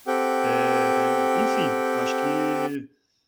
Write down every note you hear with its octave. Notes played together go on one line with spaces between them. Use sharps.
C4 G4 A4 F#5 G5